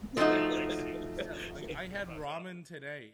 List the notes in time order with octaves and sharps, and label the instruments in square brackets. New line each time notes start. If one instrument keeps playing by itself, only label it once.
[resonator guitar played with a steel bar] F3 G#3 A3 C4 D#4 F#4